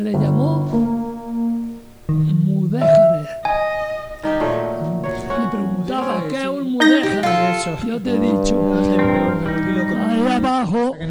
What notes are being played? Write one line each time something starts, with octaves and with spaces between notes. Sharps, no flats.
G1
A#3
D#3
E5
D#5 G#5
D#3 D#4 G4
A#2 F#3 A3
F#3 C#5
C#4 F#4 C#5
C4 C#4
D#4 G6 A#6
G4
F4 A4
G2
C4 A#4
G3 D#4